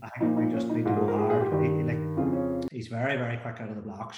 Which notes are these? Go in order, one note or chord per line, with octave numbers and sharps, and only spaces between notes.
A#2 F3 D#4
D#4
C#4
D#4
G#2 F3 F4
G#4
A#4
G#4
G#4
G4
G2 D#3 G4
F2 C#3 F3 F4
C#4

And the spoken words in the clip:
I think we just need to go hard. He, like, he's very, very quick out of the blocks.